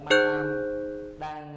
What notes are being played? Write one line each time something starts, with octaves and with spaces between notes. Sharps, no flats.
D#4 G#4 C5 F#6 G6